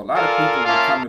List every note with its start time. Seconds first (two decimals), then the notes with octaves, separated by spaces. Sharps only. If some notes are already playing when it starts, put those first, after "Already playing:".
0.14 F4 A4 A#4 D5 F5 G#5
0.66 A#3 C#4 F4 E5 F5 A5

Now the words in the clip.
a lot of people will come to